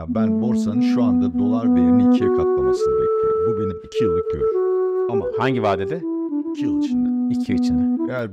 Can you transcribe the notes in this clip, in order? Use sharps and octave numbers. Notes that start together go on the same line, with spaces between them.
B3
A3
B3
B3
B3
F#4
A4
A4
A4
A4
F#4
G4
B4
A4
G4
E4
D4
E4
D4
B3
B3
E4